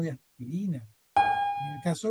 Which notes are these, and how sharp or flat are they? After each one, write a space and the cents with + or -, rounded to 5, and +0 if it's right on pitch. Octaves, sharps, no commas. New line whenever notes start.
G#5 -45